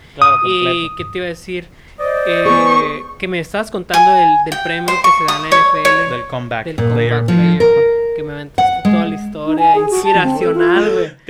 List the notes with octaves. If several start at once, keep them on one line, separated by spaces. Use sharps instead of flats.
D#6
C5 D5 D#5
B3 G#4 C#6
G#5
G5
C5
C#6
D#6
C#5
C#5
A#2
F3
A#4
F#5
G#3
D#4
G#5
G#4
F#4
A5
C4
A4
F4
A4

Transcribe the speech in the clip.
Claro, Y completo. qué te iba a decir, Eh, que me estabas contando del, del premio que se da en la NFL. Del comeback, del player of comeback the player. year. Ajá. Que me aventaste toda la historia inspiracional, güey.